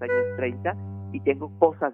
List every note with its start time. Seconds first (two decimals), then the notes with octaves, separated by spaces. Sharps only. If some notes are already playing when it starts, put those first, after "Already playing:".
Already playing: G2
0.08 B4